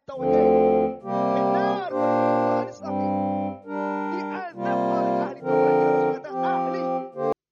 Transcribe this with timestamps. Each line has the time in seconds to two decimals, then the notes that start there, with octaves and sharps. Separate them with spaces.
0.15 D2 D3 F3 C4
1.02 C3 G3 A#3 G4
1.90 A#2 A#3 D4 G4 C5
2.78 G2 G3 C4
3.64 G3 D4 A#4
4.52 C3 G3 A#3 F4
5.40 D3 F3 C4 A#4
6.27 F3 C4 G4
7.15 D3 A#3 G4 C5